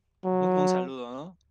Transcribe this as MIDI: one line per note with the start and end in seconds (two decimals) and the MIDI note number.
0.24 0.85 54